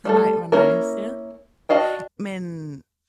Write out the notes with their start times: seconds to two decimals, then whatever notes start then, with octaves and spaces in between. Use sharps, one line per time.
0.05 G3 A3 A4
0.52 A#3 C#4 E4 A#4
1.69 D4 F#4 D#5 F5 G5